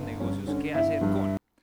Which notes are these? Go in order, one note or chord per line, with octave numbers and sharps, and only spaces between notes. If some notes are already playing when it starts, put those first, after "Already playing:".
Already playing: G1
G2 C#4
D3 C#4
G1 E4
G2